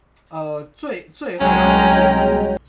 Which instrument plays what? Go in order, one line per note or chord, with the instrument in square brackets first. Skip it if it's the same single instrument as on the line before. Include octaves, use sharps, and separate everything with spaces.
[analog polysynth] C2 F#3 G#3 [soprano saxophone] C#4 [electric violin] G5 A#5